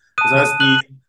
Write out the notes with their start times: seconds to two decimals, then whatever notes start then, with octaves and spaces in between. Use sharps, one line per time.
0.18 A5 D#6 F#6 D#7
0.60 F#6 F#7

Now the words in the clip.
Das heißt, die